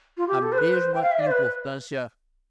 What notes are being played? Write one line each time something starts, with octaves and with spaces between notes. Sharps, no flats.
F4
G4
A4
C5
B4
C5
G5
F5
E5
D5
C5
B4